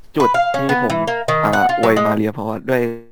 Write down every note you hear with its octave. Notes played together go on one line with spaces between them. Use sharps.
B4
F5
C#4
B3
E3
A#3
D#3
F#5
F4
F#3
G#3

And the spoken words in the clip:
จุดที่ผมอ่าอวยมาเรียเพราะว่าด้วย